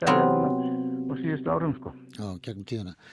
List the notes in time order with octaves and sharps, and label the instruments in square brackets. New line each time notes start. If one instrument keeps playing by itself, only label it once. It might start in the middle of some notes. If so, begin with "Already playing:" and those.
[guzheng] C3 F#3 B3 C4 F4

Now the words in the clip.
semja núna á síðustu árum, sko. Já, gegnum tíðina.